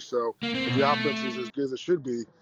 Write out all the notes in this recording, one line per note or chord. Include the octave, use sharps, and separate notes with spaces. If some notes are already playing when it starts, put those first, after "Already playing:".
A#3
C4
B2
A3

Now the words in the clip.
So if the offense is as good as it should be,